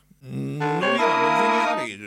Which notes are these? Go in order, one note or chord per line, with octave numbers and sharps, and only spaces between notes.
D3
C3 C#5
A#3 D4 E4 A#4 D#6
D#4